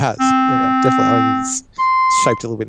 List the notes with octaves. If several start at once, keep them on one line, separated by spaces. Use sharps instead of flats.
C4
C6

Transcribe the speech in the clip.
has. Yeah, definitely. I mean, it's shaped a little bit